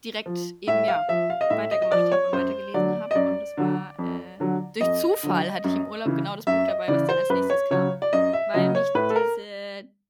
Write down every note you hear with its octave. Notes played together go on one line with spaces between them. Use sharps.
F3
A2 E5
F5
F3 E5
F5
D#5
A2 E5
D#5
D#5
F3 D5
C#5
F#2 C5
D3 F#3 D5
D#5
F#2 D5
D3 F#3
F2
D3 F#3
F2 D#5
D3 F#3
F#2
C#3 E3
F#2 E5
D#5
C#3 E3 D5
C5
F#2 B4
C#5
C#3 F#3 C#5
D5
F#2 D#5
E5
C#3 F#3 D#5
C#5
A2 B4
A4
A#4